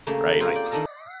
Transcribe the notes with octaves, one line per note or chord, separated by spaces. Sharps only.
C#3 A3 A#3 C#4 G4
A#3 C4 C#4 F4 G#4
D5 G5
D#3 D4 D#4 A4 A5 A#5